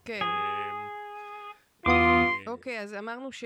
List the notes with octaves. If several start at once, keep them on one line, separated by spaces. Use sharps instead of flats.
G#4
E2 B3 F4 C6 D6 D#6